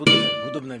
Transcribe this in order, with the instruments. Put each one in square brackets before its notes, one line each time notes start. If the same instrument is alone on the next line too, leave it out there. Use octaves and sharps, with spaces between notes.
[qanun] D5